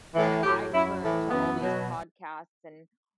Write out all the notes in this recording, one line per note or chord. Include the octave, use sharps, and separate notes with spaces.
A2 E3
A2 F#3 G4
F#2 F#3 E4
A2 E3
F#2 E3 B3
B2 F#3